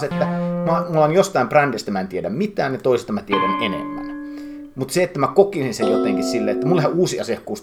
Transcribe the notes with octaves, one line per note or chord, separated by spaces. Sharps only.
F3
D4 C#5 C6
A#3 C4 F#4 E5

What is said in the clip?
se, että mä, mulla on jostain brändistä mä en tiedä mitään ja toisesta mä tiedän enemmän. Mutta se, että mä kokisin sen jotenkin silleen, että mullehan uusi asiakkuus